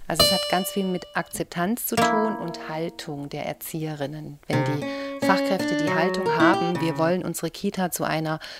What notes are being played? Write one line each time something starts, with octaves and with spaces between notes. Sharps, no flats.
D5
A#3 E4
C3
C#4
C#4
D4
F#3
A#4
E4
G4
C#3